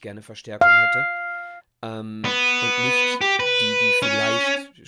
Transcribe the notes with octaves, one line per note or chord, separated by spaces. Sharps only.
F5
B3
G4
B4
C#4